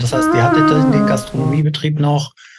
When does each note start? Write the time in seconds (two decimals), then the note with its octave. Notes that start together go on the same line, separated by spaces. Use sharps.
0.12 D#4
0.32 F4
0.52 D#4
0.73 C4
0.93 G#3
1.34 D#3